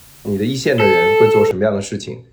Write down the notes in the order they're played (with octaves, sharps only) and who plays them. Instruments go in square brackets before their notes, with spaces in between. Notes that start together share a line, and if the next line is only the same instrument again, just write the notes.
[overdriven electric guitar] A4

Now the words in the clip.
你的一线的人会做什么样的事情，